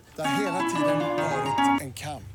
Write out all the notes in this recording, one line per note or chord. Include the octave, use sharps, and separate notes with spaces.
C#4
A5
E4
D4
E3
F4
D#3
G#4
A#5
C#4